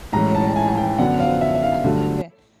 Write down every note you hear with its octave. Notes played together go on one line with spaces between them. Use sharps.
A2 E3 G#3 C#4 A#5
A5
G#5
G5
F#2 D3 F#3 B3 D4 F#5
F5
E5
E5
F5
G2 D3 F#3 A3